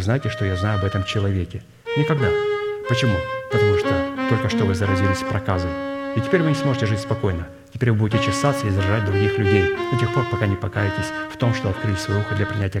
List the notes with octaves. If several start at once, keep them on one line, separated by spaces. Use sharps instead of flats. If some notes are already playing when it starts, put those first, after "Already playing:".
D#5
A#4
G#4
C5
G#4
C#4
C4
A#3
C4
C#4
C#4
D#4
G4
G4
F4
D#4
C4
D#4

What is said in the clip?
знаете, что я знаю об этом человеке. Никогда. Почему? Потому что только что вы заразились проказой. И теперь вы не сможете жить спокойно. Теперь вы будете чесаться и заражать других людей до тех пор, пока не покаетесь в том, что открыли свое ухо для принятия